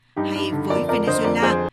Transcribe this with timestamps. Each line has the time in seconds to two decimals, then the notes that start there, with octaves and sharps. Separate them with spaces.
0.16 G2 D#4 G4
0.35 G2
0.53 D3
0.70 F2 A#4 D5
0.89 F2 A#4 D5
1.07 D3 C5 D#5
1.24 F2 A#4 D5
1.42 F2 G#4 C5